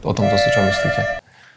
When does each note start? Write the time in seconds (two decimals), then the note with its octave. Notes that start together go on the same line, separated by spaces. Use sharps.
0.19 D5 E5 F5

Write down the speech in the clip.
O tomto si čo myslíte?